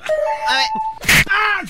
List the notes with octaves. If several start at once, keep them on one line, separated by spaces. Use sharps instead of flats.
D#5
D5
A5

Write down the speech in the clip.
A ver.